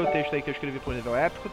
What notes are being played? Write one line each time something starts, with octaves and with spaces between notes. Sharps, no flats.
A4 D5 F#5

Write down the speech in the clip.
o texto aí que eu escrevi pro nível épico, eu